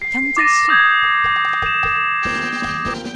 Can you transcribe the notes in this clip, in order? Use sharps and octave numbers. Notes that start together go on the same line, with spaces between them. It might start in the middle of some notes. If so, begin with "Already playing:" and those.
C7
D6 A6 A#6 D#7
D#6 G6 G#6 A#6
E7